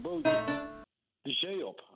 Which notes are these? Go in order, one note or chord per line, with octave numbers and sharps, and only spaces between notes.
A#2 A3 D#4
D4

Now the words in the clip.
bootje, de zee op.